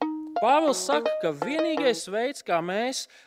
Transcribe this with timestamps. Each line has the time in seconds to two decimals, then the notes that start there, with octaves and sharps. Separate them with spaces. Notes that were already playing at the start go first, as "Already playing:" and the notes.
0.01 D#4
0.36 F5
0.49 G5
0.68 F#3
0.92 A#3
1.06 D#5
1.42 F3
1.59 D#5
1.77 E3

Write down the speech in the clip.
Pāvils saka, ka vienīgais veids, kā mēs